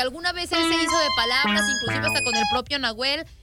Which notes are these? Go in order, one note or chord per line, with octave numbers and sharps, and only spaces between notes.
E4
C6
G#3
G#6
A2
D#7
G#5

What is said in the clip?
alguna vez él se hizo de palabras, inclusive hasta con el propio Nahuel.